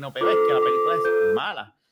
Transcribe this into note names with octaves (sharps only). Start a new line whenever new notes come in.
F4 A4 C5 D6
D6
F4 A4 C5 G6